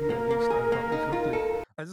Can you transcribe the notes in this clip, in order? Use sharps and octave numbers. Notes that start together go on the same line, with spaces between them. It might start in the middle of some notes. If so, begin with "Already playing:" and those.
Already playing: A#4
A#3
A#3
G#4
A#3
D#4
F4
A4